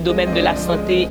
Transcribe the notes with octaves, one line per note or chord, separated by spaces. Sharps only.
G#3 D#5
C4 D#5
D5
D3
F3 D#5
G#3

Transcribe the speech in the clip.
domaine de la santé